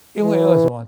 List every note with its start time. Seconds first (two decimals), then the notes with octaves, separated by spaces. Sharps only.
0.23 E3